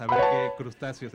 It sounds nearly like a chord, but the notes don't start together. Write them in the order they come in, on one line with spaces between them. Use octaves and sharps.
B5 F#5 B4 C#5 A5